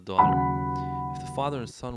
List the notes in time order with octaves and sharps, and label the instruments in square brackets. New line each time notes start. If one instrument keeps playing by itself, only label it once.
[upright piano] D#2 C#3 F#3 F#5 B5